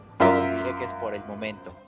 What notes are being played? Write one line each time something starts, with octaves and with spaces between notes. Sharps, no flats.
F#2 F4 A#4 E5